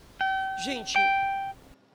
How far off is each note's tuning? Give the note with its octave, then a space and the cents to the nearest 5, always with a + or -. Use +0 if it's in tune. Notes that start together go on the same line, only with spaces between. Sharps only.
G5 -35
G5 +0